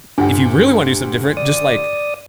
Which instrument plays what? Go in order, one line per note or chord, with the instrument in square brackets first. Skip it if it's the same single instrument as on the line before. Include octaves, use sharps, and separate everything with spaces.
[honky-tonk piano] D2 G4 [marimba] G2 F#5 [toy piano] D4
[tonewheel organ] D5 D#6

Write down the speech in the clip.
if you really want to do something different, just like